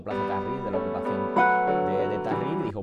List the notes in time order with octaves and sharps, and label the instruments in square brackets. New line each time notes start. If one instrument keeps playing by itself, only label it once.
[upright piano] G3 B3
A3 C#4
G3 B3
[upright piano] F#3 A3 [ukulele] B4 F#5 B5
[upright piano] D3 F#3
D3 F#3
E3 G3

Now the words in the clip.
Plaza Tahrir, de la ocupación de, de y dijo,